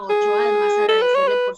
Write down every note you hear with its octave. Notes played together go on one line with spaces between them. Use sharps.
G#4
A4
B4
C#5
B4